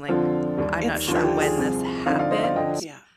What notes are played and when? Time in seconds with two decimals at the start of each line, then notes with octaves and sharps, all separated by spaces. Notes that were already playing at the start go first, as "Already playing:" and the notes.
0.08 F2 D3 F3 C4 F4
0.57 D#2 D#3 G3
1.08 D#2 D3 F3 F4
1.24 G4
1.40 F4 G#4
1.57 C2 C3 F3
2.06 D3 F3 C4 D#4 D5 F5
2.19 D5 F5
2.31 C5 D#5
2.43 D5 F5
2.55 D3 F3 D#5 G5